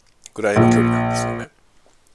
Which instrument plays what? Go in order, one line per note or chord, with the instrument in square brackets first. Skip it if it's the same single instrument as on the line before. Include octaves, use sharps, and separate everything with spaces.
[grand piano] A#1